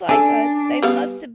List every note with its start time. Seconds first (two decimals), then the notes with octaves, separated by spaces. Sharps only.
0.09 C#4 D4 A4 G#5
0.82 G3 B3 F5